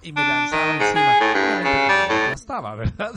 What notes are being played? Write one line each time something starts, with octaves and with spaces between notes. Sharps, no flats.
D4
D#3
G#2
G#4
A2
G2
C#3
G3
A2